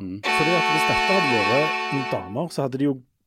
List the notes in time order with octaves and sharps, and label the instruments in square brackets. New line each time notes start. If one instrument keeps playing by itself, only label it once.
[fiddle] A3 F#4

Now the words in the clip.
Mm. Fordi at Hvis dette hadde vært damer, så hadde de jo